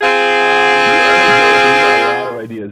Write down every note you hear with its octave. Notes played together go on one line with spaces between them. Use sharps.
C4 F4 G#4